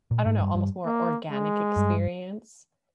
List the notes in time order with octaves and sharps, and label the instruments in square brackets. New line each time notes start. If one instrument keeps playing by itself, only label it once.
[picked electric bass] A#2
G#2
G2
G2
[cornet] A#3
G#3
[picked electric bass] G2